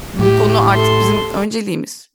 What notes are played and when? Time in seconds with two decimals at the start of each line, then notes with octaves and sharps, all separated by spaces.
0.19 A2 G4
0.73 A4 C6